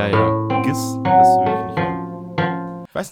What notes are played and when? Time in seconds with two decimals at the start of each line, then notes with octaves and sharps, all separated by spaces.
0.13 A2
0.50 C4
1.05 F#3
1.46 A3
1.77 F3
2.38 F3